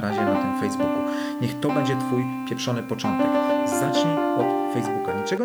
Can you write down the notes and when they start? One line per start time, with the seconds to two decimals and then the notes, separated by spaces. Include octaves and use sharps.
0.10 G4
0.18 F4
0.27 D4
0.35 C4
0.79 D4
1.69 C4
3.04 C4
3.19 D4
3.34 D4
3.49 D4
3.72 F4
3.95 D4
4.17 F4
4.40 G4
4.85 G4
5.08 A#4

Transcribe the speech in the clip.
razie na tym Facebooku. Niech to będzie twój pieprzony początek. Zacznij od Facebooka. Niczego